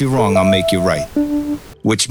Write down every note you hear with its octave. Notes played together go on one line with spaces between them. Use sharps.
A4
E5
D4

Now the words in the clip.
you're wrong, I'll make you right. Which